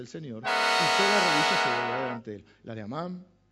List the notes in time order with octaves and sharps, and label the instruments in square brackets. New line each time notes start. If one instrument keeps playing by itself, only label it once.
[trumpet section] G#3 B3 C#4 A#4 E5 F#5